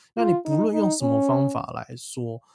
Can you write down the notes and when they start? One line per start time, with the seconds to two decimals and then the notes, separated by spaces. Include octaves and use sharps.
0.17 F4
0.45 D#4
0.73 D#4
1.02 C#4